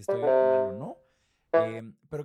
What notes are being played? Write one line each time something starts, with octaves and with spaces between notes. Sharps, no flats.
G3
D3
C3
E3